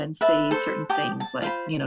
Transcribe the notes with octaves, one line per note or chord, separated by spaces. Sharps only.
B4 E5 A5
A4 B4 C5
G4 A5 D6 D#6
A5
F4 C5 B5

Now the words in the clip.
and say certain things like, you know,